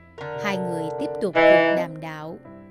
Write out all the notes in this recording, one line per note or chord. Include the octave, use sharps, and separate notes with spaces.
D3 A#4
E3 G#3 D#4